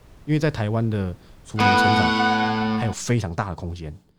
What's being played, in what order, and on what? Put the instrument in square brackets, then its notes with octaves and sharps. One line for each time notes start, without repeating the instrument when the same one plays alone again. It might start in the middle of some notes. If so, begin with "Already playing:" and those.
[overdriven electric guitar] A2 [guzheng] B3 [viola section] F#5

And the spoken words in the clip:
因为在台湾的储能成长还有非常大的空间，